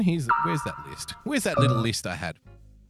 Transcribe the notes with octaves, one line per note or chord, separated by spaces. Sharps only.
A#5 D6 E6
B2 C#5 D6 D#6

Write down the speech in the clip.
Here's where's that list? Where's that little list I had?